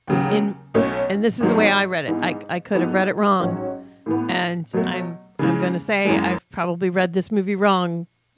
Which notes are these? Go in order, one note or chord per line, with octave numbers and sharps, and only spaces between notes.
D#2 C#3 F#3
B1 B2 A3 C#4
G#1 G#2 F#3 B3
G#2 E3 B3
G#2 E3 B3 F#4 A4
A1 G#2 F#3 C#4 F#4
A2 E3 B3
B2 F#3 A3
C#3 E3 G#3
F#2 E3 G#3